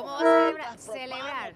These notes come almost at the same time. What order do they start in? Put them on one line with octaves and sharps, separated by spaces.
E4 A#4 E5